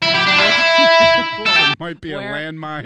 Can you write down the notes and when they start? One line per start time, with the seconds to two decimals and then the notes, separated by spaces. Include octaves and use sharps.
0.02 E4
0.14 G4
0.27 D4
0.38 E4
1.46 A4
1.56 G4